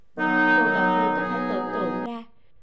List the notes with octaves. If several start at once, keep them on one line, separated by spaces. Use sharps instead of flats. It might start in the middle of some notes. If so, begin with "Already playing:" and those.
D#3 F#3 B3 D#4
D#3 F#3 B3 D#4
B2 F#3 B3 D#4 G#4
B2 F#3 B3 D#4 G#4